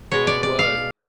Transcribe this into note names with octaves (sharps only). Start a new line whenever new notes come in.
B2 G#3 C#5
D5
D5
F5